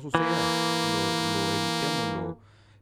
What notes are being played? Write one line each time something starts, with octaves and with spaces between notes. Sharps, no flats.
E3 A#3